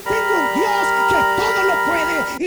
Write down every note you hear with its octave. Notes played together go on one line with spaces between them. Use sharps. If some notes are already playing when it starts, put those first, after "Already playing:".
G3 A#4 A#5 B5